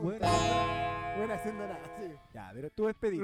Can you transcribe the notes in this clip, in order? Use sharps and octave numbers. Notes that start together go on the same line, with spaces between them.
F#1 G#2 E3 G#4 F5 C6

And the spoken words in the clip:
Bueno, sí. haciendo nada. Weón haciendo nada, sí. Ya, pero tú despedido.